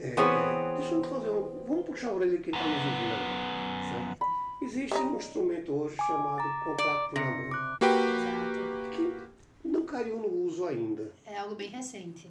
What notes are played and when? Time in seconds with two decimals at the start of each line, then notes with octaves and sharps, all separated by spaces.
0.17 E3 B3 C4 G#4 C#5
2.53 F#2 B3
4.21 B5
4.91 G3 C#4 D#4
5.99 G#5 D6
6.38 A#5 D6 A6
6.78 D5
7.16 C3 A#6 C#7
7.51 D6 F#6
7.81 A#3 F#4 G4 B4 G5